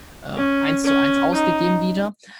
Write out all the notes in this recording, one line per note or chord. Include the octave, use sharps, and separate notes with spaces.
C#4
C#4
D#4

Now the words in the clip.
äh, eins zu eins ausgegeben wieder.